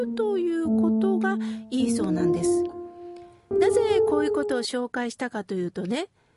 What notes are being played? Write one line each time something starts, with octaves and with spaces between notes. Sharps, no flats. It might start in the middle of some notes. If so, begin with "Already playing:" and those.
Already playing: A#3
A3
A#3
D#4
F4
F4
G4
G#4
A4
G#4